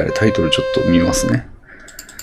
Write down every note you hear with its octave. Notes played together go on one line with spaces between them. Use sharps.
C5